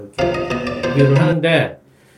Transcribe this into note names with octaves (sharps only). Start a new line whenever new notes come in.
C3 F3 F5
D#5
B2 D#5
D5
B2 C5
C5
D#3 B4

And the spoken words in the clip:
이렇게. 리뷰를 하는데